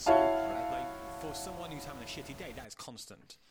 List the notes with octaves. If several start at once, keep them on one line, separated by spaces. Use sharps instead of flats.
E4 F#4 C#5 E5 F5 A5